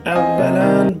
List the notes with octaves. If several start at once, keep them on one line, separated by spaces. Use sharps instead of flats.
F5
C4 D#5 G#5
C3
D#3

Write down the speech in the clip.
اولا